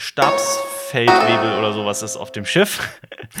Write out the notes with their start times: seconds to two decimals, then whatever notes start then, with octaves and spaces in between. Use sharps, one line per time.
0.22 C#5
1.07 A3 C4 D#4 F#4
1.20 A4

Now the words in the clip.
Stabsfeldwebel oder sowas ist auf dem Schiff,